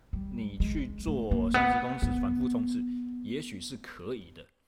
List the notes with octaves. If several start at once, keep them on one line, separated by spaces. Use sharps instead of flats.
G3
G#3
A3
A#3
B3
B3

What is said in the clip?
你去做三十公尺反复冲刺，也许是可以的。